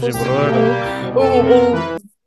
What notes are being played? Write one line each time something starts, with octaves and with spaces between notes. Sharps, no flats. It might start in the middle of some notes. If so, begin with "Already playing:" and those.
C2 G4
B2
A#3
G3
C2
B2
F2 A4
C3
A#4
F2
E3 B4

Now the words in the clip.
fosse tipo um, um old